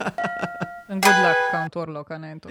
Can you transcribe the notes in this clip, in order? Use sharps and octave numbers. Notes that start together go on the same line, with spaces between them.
F5
G#4 B4 G5 G#6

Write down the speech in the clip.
Good luck, count Orlok, a ne to.